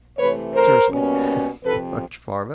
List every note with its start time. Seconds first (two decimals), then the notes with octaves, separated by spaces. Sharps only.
0.17 C3 E3 A3 B4 C#5
0.54 A#4 C5
0.91 B2 G3 A#3 C#4
1.63 F2 C3 F3 A4 B4